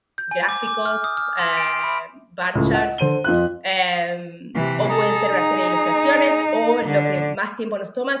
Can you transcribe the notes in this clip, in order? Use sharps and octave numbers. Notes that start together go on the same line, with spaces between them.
G6
G#5
D6
D6
F6
D#6
F6
C6
D7
B5
C#2 A2
D#5 F#5
D3 C5 D#7 G7
F2 F4 F#6
C3 E3
G#4 A4 A#5
D#4
D3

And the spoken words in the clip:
gráficos, eh, bar charts, eh, o pueden ser una serie de ilustraciones, o lo que más tiempo nos toma,